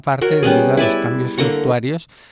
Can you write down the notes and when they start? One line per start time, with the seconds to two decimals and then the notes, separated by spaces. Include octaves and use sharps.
0.21 F#4 A#4 C#5
0.43 G3 B3 C#4 G#4
0.77 E4 B4 D5 E5
1.38 D3 A#3 A#5 C#6